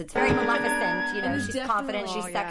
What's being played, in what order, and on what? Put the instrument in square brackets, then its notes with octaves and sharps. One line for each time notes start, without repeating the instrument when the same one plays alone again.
[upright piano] G#3 B3 A#4 [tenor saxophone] D4 [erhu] A#5 [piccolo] G#6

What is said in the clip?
It's very maleficent, you know, she's definitely- confident, she's Oh, yeah.